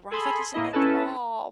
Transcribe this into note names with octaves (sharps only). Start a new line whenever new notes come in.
G#4 A4 G#5 B5 C6
A2 A#3 E4 D#5
C#4 E4 A4 B4 A5